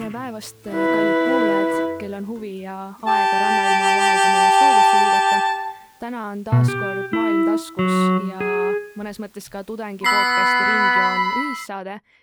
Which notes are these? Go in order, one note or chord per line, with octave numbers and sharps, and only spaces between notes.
E4 B4
G4 A5
B2
G4
E4
F#3
G#4
B3 B5 E6 B6 C7